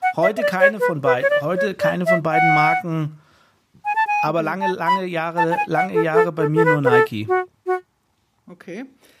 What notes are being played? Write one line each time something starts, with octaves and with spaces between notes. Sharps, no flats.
F#5
E5
E5
D5
C#5
B4
B4
C#5
D5
C#5
D5
E5
F#5
G#5
A5
G#5
A5
B5
A5
A5
G#5
F#5
A4
A4
A4
A4
B4
B4
A4
F#4
F#4